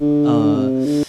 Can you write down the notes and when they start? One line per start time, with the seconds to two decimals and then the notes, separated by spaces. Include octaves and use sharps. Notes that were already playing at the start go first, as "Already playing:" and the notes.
Already playing: D3
0.43 D3
0.55 C3
0.85 D3